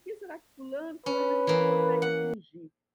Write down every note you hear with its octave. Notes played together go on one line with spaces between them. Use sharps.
C#4 B4
E3 A#3
F#5